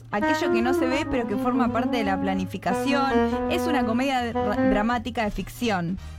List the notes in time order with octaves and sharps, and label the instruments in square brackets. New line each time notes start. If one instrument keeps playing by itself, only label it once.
[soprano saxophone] D#4
F4
F4
E4
D#4
C#4
B3
C4
B3
A#3
B3
C4
C#4
B3
B3
A#3
B3
B3
C4